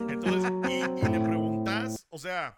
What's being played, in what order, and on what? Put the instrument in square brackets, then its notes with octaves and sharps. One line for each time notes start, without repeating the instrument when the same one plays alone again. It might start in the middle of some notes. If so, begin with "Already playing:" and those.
Already playing: [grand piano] G3 A#3
F#3
C4
A2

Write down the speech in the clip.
Entonces, y, le preguntas, o sea...